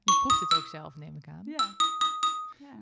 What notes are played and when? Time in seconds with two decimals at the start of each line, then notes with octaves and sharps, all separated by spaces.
0.08 C#6
0.30 D#6
0.51 E6
1.59 E6
1.80 D#6
2.01 D#6
2.23 D#6